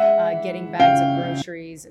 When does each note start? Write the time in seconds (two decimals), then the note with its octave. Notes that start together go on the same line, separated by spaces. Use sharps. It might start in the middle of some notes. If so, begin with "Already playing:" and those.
Already playing: G#3 E5 F#5
0.34 E3
0.80 C#3 F5 G5
1.24 C#3